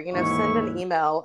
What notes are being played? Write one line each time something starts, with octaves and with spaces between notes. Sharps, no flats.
D#2 G#2 E3 E4 C#6